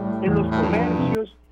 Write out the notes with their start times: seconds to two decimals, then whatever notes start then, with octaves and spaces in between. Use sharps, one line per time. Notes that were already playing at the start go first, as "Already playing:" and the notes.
Already playing: A2 G3
0.27 E2
0.51 A2
0.62 G2 F3
0.98 C3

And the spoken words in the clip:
en los comercios,